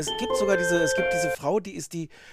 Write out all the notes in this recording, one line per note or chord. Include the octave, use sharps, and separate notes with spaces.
A4 G7
C5
G6
F5 D7